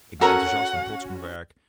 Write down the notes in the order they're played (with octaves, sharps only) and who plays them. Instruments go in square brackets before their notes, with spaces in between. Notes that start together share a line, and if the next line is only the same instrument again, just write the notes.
[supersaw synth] C#4 F#4 [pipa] A4 A#4 A#5 [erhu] F#5